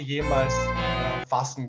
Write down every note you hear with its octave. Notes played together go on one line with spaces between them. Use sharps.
A#1 C4 A4 C5
E3 F#3 B3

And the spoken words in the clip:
jemals äh, fassen